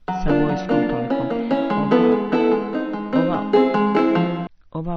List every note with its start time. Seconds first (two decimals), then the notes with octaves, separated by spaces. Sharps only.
0.08 F#3
0.28 A#3 D4 F4
0.49 F#3
0.69 A#3 D4 F4
0.90 A#3
1.10 C#4 E4
1.30 A#3
1.51 C#4 E4
1.70 G#3
1.91 B3 E4 A4
2.12 G#3
2.32 B3 E4 A4
2.52 G#3
2.73 C4 D#4
2.93 G#3
3.13 C4 D#4
3.34 G#3
3.53 C4 E4 G#4
3.74 G#3
3.95 C4 E4 G#4
4.15 F3